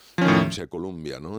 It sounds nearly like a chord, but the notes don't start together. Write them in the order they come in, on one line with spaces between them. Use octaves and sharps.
F3 C#4 D#3 A2